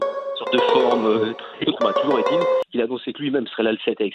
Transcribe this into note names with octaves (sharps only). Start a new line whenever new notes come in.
C#5
C5
B4
A#4
A4
C#5
D5
C#5
B4
C5
C5